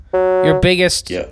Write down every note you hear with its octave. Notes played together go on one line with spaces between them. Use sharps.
F#3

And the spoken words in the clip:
your biggest Yeah.